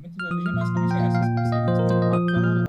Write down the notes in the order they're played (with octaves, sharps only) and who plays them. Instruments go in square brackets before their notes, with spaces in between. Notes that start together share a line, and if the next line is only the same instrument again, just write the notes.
[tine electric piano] F6
F3 D#6
F6
A#2
C6
F3 A#5
G5
A#2 F5
F5
A#2 G5
F5
A#2
D#5
F3 C5
A#4
F3 C5
D#5
F3 D#6
G6
A#2
F6